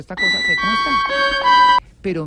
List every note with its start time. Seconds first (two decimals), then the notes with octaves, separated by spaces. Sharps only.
0.20 B6
0.59 C#6 G6
1.08 C#5 G6
1.44 B5 G6